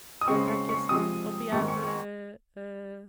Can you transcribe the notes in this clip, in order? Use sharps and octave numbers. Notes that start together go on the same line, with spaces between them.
D#6
C#3 G#3 C4 C#6
C#6
C#6
C3 F3 G#3 D#6
G#2 D#3 G3 C4 C#6
C#6
C#6